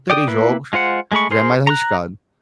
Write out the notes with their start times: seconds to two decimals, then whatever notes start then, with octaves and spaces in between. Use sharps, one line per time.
0.10 D5 G5 D#6
0.28 A#3 E4 B4
0.73 G#3 F4 C5 F#5
1.12 G#3 A3 G#4 B5 C#6
1.31 G#4 A#4 C5 C6
1.67 A#5 C6 F#6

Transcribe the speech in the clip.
três jogos, já é mais arriscado.